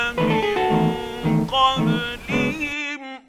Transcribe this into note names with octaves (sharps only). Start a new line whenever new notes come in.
E2 D#3 A3 B4
A4
G#4
F#4 A4
E2 D#3 A3
E2 D#3 A3
E2 D#3 A3
F#2 C#3 G#3 B3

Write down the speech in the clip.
من قبلهم